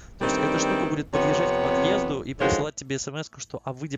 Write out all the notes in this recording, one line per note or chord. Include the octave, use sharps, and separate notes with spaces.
D#3 G3 A3 B3 C4 D4
F2 C3 B3 C#5
D3 D#3 F3 G#3 F#4 C#5